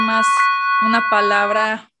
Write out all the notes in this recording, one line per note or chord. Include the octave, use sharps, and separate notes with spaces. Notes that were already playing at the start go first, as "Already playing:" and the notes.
Already playing: C#6 F#6 B6
C#6 F#6 B6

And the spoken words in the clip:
más una palabra